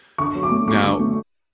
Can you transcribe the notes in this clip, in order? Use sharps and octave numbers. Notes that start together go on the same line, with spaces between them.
D3 C#6
F#3
D6
A3
A3 C#6
D3
A3